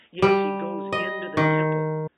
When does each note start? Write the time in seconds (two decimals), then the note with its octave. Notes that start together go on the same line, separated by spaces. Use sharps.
0.22 G3
0.93 D#5
1.37 D#3